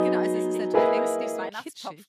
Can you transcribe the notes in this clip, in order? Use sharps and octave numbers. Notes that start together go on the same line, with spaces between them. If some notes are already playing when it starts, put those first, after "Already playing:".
Already playing: F#3 B3 D#4 G#4 D#5
A#3 E4 G#4 B4 D#5